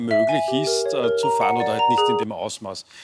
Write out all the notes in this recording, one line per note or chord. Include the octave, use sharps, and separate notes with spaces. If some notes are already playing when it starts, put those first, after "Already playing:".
E5
G#5
G4
A#4
C#5
A#4
A#5
F#5
D5
A#5
G#4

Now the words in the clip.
möglich ist, äh, zu fahren oder halt nicht in dem Ausmaß.